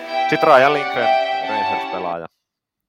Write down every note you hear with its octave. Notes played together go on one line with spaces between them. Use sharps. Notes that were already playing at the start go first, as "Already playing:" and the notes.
Already playing: B3 E4 G4
E5 G5
C#4 G4 D5 F#5
E5 G5
C#4 E4 G4 F#5 A5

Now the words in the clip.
Sitten Raja Lindgren, Rangers-pelaaja,